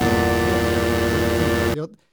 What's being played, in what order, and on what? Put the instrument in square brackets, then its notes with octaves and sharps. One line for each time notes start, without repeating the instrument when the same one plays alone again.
[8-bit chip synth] G1 E2 A#2 [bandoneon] D5